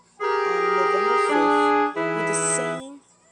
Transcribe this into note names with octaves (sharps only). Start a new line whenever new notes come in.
G4 G#4 A#4
D4 G#4
E3 D#4 E4 G#4 B4 E5